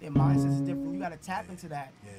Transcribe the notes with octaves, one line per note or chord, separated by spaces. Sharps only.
C#3 C#4
C#3